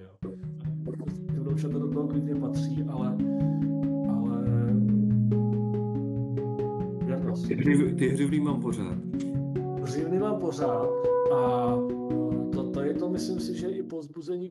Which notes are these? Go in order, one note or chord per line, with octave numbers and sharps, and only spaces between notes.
F#3
D#3
D#3
F#3
F#3
D#3
D#3
B3
C#4
D#3
C#4
D#3
D#3
G#3
C#4
D#3
C#4
C#4
G#3
C#4
A#2
G#3
G#3
A#2
G#4
G#4
G#4
C#4
B2
G#4
G#4
F#3
F3
F3
A#3
F3
C#3
C#3
F3
A#3
F#3
F#3
C#4
C#3
F#4
F#4
F#4
C#4
F#4
B4
B4
B4
B4
B3
B3
F#4
D#4
F#3
F#3
F#3
D#4
A#3
A#3
F#3